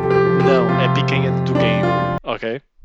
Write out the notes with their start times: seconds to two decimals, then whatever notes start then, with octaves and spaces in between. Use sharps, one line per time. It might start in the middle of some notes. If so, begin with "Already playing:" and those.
Already playing: F2 C3 F3 G4 A4
0.10 G4
0.25 F3
0.40 G4
0.68 C3 F4
1.12 F2
1.55 F2 D4
1.83 F4
1.97 F3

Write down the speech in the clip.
Não, é picanha do gain, ok?